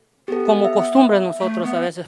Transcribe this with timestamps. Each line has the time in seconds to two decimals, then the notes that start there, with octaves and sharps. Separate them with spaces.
0.28 B3 G4 A4
0.65 E5
1.40 A3
1.63 B3